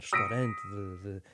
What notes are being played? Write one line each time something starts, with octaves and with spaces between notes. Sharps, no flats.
D#6 E6 A#6 B6 C#7 D7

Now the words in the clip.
restaurante, de, de,